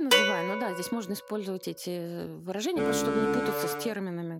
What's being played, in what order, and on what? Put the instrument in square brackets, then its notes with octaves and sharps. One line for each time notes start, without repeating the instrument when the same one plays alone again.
[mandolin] B4 C#5
[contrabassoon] C#2 [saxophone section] D3 [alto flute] A4